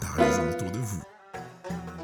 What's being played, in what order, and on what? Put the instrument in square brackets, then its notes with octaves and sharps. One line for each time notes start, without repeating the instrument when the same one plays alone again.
[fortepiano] B3 F4 B4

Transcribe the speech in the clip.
Parlez-en autour de vous.